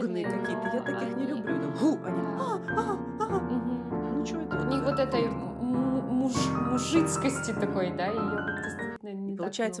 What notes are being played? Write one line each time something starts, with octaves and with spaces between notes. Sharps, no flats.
B2 G3 A#3 A#6
G#6
G#6
B2 G3 A#3 G#6
C3 F3 A3 C#4 E4 G#6
C3 F3 A3 C#4 E4
E2 C#3 F3 A#3 G6
E2 C#3 F3 A#3
D2 D3 F3 A3
D2 D3 F3 A3 F6
E6
E6
C#2 C3 E3 C6
C#2 C3 E3
F2 C3 D#3 G3 C#6
D#6
D#6
E6
F2 C3 D#3 G3 D#6
E6
F6
F#2 D3 F3 G#3
D#6
F#2 D3 F3 G#3 E6
F6
F#6
G6
A6
G#6
G3 A#3 A#6